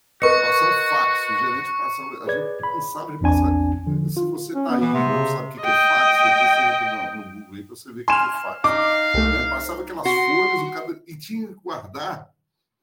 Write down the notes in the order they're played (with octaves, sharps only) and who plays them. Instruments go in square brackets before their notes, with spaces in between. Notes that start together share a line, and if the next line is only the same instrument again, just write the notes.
[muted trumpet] F#4 [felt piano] A#4 B4 D#5 [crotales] C#6 C#7
[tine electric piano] G#4 B4 C#5 D5 G#6
B5
A#1 E2 C4 D4 G#5
D3 F3
F4
[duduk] C#4
B3
[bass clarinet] E3 [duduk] B3
[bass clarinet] C3
[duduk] C#3
[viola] D#5 G5
[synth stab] G#5 F6 [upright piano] C6 E7
[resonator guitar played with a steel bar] D#4 [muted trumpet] F5 [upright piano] D6
[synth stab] C2 A3
[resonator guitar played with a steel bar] F#4 [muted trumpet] C6